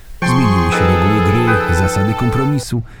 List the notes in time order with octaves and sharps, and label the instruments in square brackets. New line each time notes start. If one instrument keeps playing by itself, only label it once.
[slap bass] F3 [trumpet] G#4 [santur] G5 A5 [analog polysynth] C6 C#6
[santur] B3 D#4 [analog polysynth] A4
[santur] B4 G5 D#6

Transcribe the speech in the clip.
Zmieniły się reguły gry, zasady kompromisu,